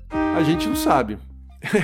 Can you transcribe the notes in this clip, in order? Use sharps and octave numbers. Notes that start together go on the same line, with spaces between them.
D#4 G4
D#4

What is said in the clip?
A gente não sabe.